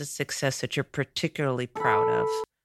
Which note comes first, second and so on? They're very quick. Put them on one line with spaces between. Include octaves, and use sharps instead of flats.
A4 B5 B4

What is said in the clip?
a success that you're particularly proud of